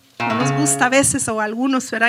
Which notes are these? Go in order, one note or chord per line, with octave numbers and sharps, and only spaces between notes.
A#2
A2
C#3